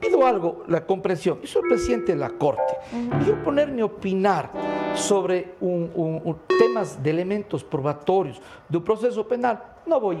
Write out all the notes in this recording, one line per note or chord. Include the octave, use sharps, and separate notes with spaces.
F4
F4 E6 G#6 C#7
C5 D5 E5 G5 A5
D2 A2 D3 F3
E3 G3 D4 D#4 F#4
F#4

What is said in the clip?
Pido algo, la comprensión. Yo soy el presidente de la Corte y yo ponerme a opinar sobre un- un- un- temas de elementos probatorios de un proceso penal, no voy a